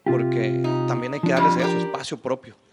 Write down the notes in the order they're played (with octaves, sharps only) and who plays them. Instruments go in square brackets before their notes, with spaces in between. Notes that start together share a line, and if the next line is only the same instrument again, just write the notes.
[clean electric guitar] C3 F4 G4
[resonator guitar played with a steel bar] D#4
[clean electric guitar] F3 D4
[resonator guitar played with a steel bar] F2 A2 G3
G4 A#4 D5